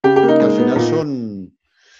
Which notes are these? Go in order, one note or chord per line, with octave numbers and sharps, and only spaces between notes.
C#3 G4
G4
A#3
D#4
G#3
B3
A#2